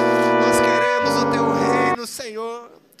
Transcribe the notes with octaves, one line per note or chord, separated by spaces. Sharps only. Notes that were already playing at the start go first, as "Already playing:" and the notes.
Already playing: B2 A#3 E4 B4 D5
G2 D3 A#3 C#4
F#4